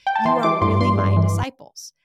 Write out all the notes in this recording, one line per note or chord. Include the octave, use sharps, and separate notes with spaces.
G5
A5
E3 C6
E3 D6
G2 C6
G2 C6
G2
E3